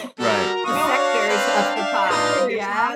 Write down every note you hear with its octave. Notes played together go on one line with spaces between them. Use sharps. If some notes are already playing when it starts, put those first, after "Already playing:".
G3 F#4 A4 A#4 A#5
D4 F#4 F5 C#6 D#6
C#5
C4 B4 G5
E5 G5
D#4 F4 B4 D#6